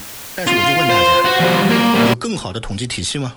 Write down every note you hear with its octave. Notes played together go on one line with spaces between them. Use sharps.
F4
C5
F#4 F#5
F3 G3
A#3
A#2 G3